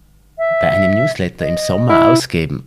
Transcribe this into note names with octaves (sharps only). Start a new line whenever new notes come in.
E5
D#5
E4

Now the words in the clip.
bei einem Newsletter im Sommer ausgeben.